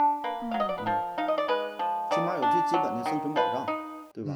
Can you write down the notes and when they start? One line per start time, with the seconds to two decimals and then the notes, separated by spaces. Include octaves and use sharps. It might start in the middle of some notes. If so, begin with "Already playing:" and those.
Already playing: D4
0.24 A#3 B4
0.51 F#3 F5
0.60 D#5
0.69 D5
0.78 B4
0.86 F3 A#4
1.18 D#4 F5
1.28 D#5
1.38 D5
1.48 G#3 B4
1.79 F3
2.11 D#3 D5
2.42 D4
2.74 F#3
3.06 D#3
3.36 F3 B4
3.68 D#4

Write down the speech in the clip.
嗯嗯，起码有最基本的生存保障，对吧？